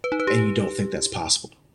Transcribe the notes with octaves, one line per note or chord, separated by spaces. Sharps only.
B4
D#4
B4
G4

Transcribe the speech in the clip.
and you don't think that's possible,